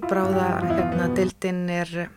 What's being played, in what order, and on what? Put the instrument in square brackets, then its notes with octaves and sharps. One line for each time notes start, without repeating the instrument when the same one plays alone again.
[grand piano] E4 [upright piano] F4
[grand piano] G2
[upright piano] G4
[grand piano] F3
[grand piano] E2 [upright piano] F4
[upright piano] E4
[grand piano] E2 [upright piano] F4
[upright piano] B3
[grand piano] B2